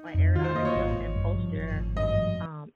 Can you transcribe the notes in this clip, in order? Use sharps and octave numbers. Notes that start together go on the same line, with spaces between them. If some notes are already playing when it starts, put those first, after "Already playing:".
Already playing: D#4
F2
D#3 F4
C5
A#3 D#5
C#5
G#1
G#1
G2
F3
G#1
G#1
G2 D#5
F3